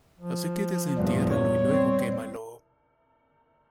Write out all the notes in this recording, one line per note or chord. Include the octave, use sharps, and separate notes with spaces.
F3
E2 G2 A#2 G3
C#5
C4